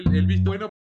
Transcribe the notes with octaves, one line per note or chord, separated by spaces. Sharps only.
F#2